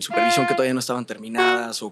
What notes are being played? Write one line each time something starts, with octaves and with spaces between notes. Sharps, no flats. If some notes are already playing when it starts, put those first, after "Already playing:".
F4
F#4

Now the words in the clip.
supervisión que todavía no estaban terminadas o